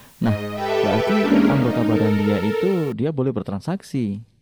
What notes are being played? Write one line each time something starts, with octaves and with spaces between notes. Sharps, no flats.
G#2 D#5
G4 A4 B4 E5 G5
E2 G#3 A#3 C#4 D4 A#4
D#4
A4 A#4